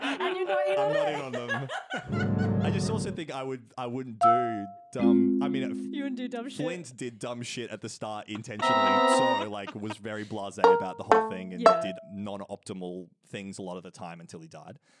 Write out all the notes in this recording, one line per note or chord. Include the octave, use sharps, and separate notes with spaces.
C#4
F#4
D5
C2 G#2 D3 F#3 G#3 A#3
F5 E6
G#3 C4 F4
B3 C4 E5 A#5
A#4
A3
E5